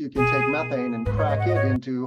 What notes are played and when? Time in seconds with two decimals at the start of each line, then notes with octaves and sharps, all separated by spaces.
0.16 B2 G#4
1.06 G#2 B4
1.17 C#5
1.29 D#5
1.39 F#5
1.48 D#5
1.55 C#5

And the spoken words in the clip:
You can take methane and crack it into